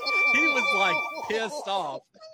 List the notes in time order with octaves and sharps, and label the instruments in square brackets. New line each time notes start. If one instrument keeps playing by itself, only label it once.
[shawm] D6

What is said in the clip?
he, was like pissed off.